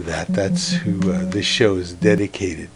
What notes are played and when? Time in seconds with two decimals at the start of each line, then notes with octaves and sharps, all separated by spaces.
0.29 F#3
0.50 F3
0.71 F3
0.86 F3
1.00 F#3
2.01 F3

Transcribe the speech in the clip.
that. That's who uh, this show is dedicated